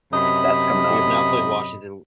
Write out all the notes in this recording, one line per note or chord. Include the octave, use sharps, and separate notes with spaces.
F#2 C3 D#5 B5